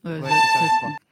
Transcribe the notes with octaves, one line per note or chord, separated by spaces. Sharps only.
A5